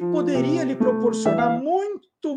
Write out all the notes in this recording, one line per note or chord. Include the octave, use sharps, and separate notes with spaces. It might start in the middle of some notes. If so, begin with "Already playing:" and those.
Already playing: F3
C3
A3
E3 E5
F5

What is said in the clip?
poderia lhe proporcionar muito